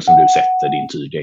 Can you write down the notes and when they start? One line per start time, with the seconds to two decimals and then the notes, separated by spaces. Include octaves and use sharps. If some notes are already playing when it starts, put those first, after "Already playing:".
0.08 F#5